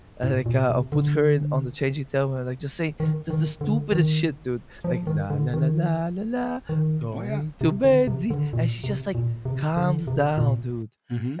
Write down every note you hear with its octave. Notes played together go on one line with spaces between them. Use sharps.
A2
A#2
C3
D3
D#3
D#3
D3
D#3
F3
D#3
D3
D#3
D#3
C3
D3
C3
D3
A#2
C3
A#2
C3
D3
C3
A#2